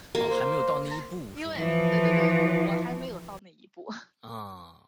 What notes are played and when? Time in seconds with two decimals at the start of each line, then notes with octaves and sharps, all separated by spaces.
0.15 A#3
0.30 C5
1.57 E3 F3